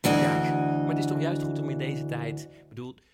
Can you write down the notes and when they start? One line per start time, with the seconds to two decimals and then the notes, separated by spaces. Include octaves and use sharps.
0.04 D2 E3 F#4 D#5